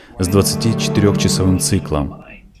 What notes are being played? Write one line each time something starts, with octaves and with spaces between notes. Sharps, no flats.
D3 D#3 F#3 G3 A3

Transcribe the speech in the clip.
с 24-часовым циклом.